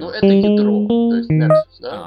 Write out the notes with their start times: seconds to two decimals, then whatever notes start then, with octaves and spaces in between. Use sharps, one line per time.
0.23 G3
0.43 G#3
0.90 A#3
1.30 D#3
1.50 D#5